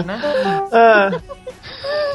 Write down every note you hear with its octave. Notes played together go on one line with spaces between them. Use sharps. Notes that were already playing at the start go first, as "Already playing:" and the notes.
D4
C5
G4